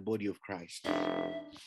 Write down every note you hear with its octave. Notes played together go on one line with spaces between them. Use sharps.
F1 D4 D#4 E5